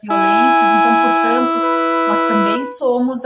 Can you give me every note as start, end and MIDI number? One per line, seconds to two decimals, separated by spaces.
0.10 2.55 64
0.10 1.40 80
1.63 2.75 71